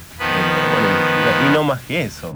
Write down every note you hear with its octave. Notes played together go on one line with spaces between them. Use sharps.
D#3 F3 B3 B4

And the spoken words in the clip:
Eh, bueno, y no, más que eso.